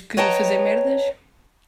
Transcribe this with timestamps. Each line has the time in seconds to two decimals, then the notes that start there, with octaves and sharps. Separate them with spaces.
0.17 B4 C#5 D#5 G5 A5 A#5